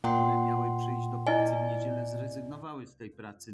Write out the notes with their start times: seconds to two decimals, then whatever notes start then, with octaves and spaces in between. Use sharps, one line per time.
0.04 A#2 F#5 G5 C6
1.27 E4 D5 D#5 G#5